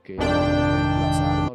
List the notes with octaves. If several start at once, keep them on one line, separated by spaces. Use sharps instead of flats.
G#1 F2 C3 D#3 D4 G5